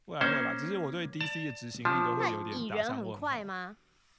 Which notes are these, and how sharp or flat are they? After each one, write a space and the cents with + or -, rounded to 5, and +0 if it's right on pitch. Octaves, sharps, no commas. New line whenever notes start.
A#3 +20 C#4 +0 C5 +0
D5 +0 A5 +30
F3 +0 D4 -20